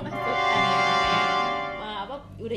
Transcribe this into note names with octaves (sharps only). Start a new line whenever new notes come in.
C#4 F#4 G4 D5 F5 C6